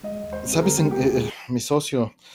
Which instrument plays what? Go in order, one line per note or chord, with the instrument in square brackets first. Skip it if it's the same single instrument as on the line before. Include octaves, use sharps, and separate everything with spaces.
[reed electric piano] G#3 [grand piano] D#5
[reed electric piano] D#2
[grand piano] C5
[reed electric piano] C4
[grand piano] G#4
[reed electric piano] D3 [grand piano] A#4
[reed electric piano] G#3 [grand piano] G4
[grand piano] G4
[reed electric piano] D#2 [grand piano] G#4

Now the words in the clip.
¿Sabes? En, eh, eh, mi socio